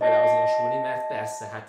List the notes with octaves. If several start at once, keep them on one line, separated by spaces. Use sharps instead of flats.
D#5 A5 A#6